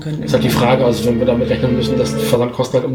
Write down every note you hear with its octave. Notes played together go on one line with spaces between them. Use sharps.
D#2 C#3 A3 A#4
A#4
A4 C5
A4 C5
A#4 C#5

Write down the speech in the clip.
können. Das ist halt die Frage, also wenn wir damit rechnen müssen, dass Versandkosten halt um